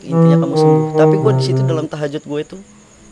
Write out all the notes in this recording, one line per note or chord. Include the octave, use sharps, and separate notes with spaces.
E3
D#3
D#3
C3
C3